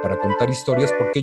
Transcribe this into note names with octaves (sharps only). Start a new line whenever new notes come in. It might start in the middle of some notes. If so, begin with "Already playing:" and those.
Already playing: D4 A4 C5
A5
B5
A5
D4 F#4 B4 E5
D5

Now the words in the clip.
para contar historias, ¿por qué